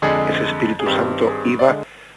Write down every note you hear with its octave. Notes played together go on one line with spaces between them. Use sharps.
F2 D3 G#3 G#4
G#4
G2 D#3 G3 C4 G4
G#4
D5
D3 G#3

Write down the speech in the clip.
Ese Espíritu Santo iba